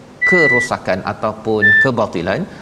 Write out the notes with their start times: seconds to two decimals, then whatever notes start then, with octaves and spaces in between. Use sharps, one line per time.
0.22 B6
1.62 A6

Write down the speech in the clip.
kerosakan ataupun kebatilan